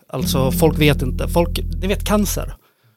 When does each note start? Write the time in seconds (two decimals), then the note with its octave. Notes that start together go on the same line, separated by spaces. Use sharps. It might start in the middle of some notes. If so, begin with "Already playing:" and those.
0.20 E1 F3 G#3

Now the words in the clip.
Alltså folk vet inte, folk, ni vet cancer.